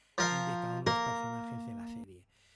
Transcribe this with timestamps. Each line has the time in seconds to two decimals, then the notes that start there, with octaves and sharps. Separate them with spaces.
0.18 F3 A#4 F5
0.87 A#3 A#4